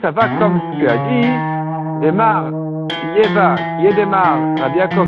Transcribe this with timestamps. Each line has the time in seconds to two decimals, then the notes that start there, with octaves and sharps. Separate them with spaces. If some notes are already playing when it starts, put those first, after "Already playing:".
0.21 B2
0.38 F3
0.55 E3
0.72 D3
0.89 C#3
1.23 D#3
2.89 E3
3.23 F3
3.57 E3
3.91 E3
4.24 D#3
4.57 E3
4.91 F3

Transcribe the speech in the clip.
ça va comme ce qu'a dit, démarre, Yeva qui est démarre, Rabbi Yaakov